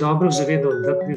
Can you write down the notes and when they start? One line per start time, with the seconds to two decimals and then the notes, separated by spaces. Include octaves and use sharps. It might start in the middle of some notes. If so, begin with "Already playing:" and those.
0.21 F#5
0.35 C#5
0.56 G#4
0.71 F#4
0.83 C#5
1.01 F#3